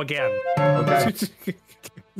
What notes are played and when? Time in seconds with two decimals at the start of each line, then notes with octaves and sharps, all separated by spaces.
0.18 C5
0.46 F5
0.57 D3 C#5
0.74 E6
0.87 F#3 D5 F5